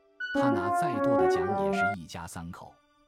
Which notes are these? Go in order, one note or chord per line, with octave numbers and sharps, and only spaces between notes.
F#6
C#4
F4
C#4
F#4
G4
G3
F5